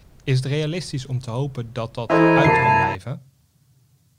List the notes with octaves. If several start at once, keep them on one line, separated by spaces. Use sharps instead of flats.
E3 E4 A4 C5 D#5 E5 G#5 A#5
F#2 C3 A#3 A5 C7